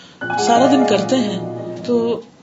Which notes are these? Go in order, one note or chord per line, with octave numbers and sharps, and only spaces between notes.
A#1 F#6
G#5
G#3 F#5
F5
A#1 D#5
D5
G#3 D#5
F5
A#2 D#5
B1
B1
B1
F3 D#5
G#1
F3